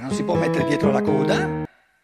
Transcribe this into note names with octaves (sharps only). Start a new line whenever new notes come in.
G#3
E3
E4
G#3
D#3
D#2